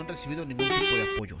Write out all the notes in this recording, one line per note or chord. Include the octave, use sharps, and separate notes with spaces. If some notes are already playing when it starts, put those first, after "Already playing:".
Already playing: B3
G4
F#4
G4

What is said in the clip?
han recibido ningún tipo de apoyo.